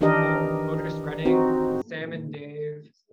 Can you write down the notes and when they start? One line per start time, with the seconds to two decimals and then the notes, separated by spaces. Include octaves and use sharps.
0.01 D#3 E3 D4 G4 A#4 D#5
1.25 C4 D#4 F#4